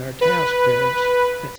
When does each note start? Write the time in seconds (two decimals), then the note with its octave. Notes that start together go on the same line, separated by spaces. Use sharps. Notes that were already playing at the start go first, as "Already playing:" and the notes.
0.21 B4